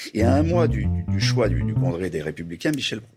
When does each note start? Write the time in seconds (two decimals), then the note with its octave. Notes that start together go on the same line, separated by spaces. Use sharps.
0.21 F#2
0.38 F1
0.53 A#2
0.69 C2
0.84 F2
1.08 G2
1.22 B2
1.44 A#1
1.61 A2
1.76 C3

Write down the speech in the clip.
Et à un mois du, choix du, Congrès des Républicains, Michel